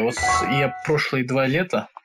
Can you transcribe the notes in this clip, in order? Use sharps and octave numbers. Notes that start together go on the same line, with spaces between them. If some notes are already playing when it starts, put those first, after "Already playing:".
B6
F#5
C#6
E6
F#5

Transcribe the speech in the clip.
Вот я прошлые два лета